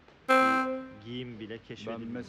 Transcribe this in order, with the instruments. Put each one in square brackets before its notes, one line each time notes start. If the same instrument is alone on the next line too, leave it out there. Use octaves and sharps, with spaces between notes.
[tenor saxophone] C4